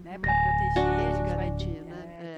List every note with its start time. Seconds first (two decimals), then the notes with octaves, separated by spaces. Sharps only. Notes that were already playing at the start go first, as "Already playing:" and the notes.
0.24 D1 G#5 A#6
0.76 D4 F#4